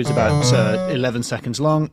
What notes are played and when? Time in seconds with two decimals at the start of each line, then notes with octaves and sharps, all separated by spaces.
0.05 D3
0.17 F2
0.29 D3
0.41 B2
0.53 F#3